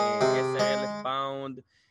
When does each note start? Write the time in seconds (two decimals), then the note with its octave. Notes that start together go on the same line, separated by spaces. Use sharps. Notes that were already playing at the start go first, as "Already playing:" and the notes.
Already playing: G#3 G#4 G#5
0.21 C3
0.59 G#3